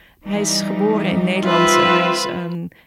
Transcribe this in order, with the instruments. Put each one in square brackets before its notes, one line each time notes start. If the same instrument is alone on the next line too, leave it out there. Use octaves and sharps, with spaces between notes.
[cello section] E3 G3 D#4
[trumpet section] C4 E5 [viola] F4 B4